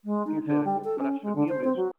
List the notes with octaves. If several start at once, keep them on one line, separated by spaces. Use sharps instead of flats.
G#3
D#4
D3
G3
A4
C#4
G#3
D3
C5
C4
F#3